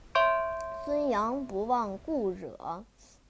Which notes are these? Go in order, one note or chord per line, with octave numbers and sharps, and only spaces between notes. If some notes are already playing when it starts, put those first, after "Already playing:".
C#5 E5 C6 C#6 G6 D7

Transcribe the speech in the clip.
孙杨不忘故者，